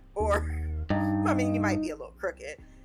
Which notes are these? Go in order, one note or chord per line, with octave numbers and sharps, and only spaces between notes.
D#2
G2 D#4